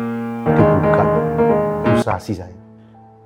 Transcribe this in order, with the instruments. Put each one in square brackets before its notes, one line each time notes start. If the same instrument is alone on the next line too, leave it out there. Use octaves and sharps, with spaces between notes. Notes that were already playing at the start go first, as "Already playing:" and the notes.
Already playing: [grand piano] A#2 A#3
[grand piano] E1 D#2 D#3 [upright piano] A#3
[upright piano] G#3
G#3
G#3
A#3
A#3
G#3
[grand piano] A#2 [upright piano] G#3